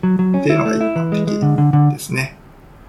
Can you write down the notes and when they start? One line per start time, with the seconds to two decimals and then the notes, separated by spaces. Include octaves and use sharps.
0.03 F#3
0.19 F#3
0.34 C#4
0.50 E4
0.65 A3
0.81 E4
0.96 E3
1.12 G#3
1.27 G#3
1.42 D3
1.58 D3
1.73 D3